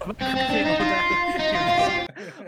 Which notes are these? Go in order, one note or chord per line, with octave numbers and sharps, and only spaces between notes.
C4
C4
D4
D#4
F4
D#4
F4
F4
G4
F4